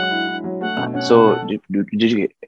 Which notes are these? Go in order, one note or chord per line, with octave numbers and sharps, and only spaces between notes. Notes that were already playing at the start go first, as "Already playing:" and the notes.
Already playing: F#3 G#3 F#5
E4
E4
F#3
A3 F#5
B2
C#4 F#5
B2
A4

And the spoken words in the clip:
Uh, so dia dia, dia jerit,